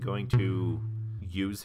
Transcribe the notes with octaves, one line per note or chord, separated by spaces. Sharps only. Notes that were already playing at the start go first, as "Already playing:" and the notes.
Already playing: B2
B2
A2
F2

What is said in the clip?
going to use